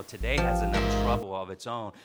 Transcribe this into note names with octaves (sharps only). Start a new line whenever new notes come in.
A1
F3 G4
G#2 A#3 E5 G#5